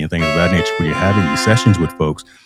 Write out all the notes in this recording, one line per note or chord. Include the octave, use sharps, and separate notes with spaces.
C#5 E5
A4
C4 F4